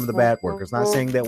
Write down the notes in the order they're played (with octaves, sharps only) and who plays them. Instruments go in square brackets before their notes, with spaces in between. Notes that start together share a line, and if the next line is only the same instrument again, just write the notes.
[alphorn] F#3
G3
G#3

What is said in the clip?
of the bad workers. Not saying that